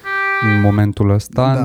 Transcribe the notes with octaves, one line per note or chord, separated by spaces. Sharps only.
G4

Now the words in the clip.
În momentul ăsta, Da.